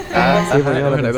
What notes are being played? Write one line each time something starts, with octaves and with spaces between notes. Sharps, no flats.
F3 F#3
G#3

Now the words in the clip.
Ah, Sí, ajá, una atención.